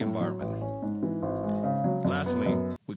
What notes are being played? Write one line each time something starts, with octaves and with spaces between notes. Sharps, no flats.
A2
F#3
A1
C#4
G#2
E3
G#1
G#3
C#3
F#3
F#2
B3
F#2